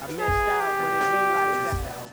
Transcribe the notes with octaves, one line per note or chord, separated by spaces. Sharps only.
G#4
G4